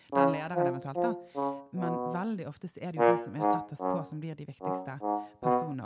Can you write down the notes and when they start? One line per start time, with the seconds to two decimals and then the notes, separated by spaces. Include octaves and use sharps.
0.14 C#3
0.55 F3
0.95 F3
1.36 C#3
1.76 B2
2.98 A#2
3.40 G#2
3.80 F#2
4.62 F#2
5.02 G#2
5.43 B2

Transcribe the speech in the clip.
den lederen eventuelt. da. Men veldig ofte så er det jo de som er tettest på, som blir de viktigste personene.